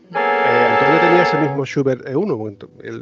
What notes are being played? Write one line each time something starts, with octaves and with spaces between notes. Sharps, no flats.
A#3 B3 C#4 G#4 A4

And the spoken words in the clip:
eh, Antonio tenía ese mismo Schubert E1.